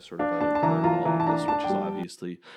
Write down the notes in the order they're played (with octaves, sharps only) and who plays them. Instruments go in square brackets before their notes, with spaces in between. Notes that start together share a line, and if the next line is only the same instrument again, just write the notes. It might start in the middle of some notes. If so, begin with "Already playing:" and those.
[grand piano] D4 [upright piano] F5
[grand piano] D4 [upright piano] A5
[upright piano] A5
[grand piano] E3 [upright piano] A#5
[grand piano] F4 [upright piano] A#5
[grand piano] E3 [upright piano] A#5
[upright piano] A5
[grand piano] D4 [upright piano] A#5
[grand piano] D4 [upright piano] A5
[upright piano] G5
[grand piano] G3